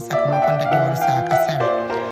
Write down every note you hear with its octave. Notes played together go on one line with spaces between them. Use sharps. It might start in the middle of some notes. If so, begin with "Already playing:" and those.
Already playing: A#2
D5 E5
D4 G5
E5 F#5
F5
E3 E5 F#5
F5 G5
F4
E5 F#5
A#2 C5 D5
A#4 C5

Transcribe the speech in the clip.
sakamakon dadewarsu a ƙasar.